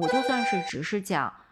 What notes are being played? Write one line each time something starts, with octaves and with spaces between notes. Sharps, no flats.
G5
B4
G5